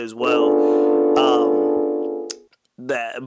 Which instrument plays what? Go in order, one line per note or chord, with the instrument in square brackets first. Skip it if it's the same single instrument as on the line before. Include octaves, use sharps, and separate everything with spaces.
[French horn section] B3 C#4 D4 F4 G#4 A4